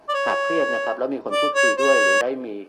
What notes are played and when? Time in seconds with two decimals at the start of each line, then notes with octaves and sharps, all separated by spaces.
0.09 D5
0.14 C#5
1.31 D5
1.54 C#5
1.78 C#5